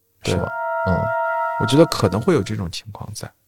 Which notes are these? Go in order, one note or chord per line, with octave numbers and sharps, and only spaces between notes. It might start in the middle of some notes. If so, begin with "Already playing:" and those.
E5 F5 A#5